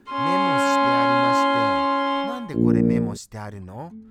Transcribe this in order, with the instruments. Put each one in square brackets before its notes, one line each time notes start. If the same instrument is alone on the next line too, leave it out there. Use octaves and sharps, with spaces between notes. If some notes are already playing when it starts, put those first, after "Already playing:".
[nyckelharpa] C#4 C6
[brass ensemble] A#1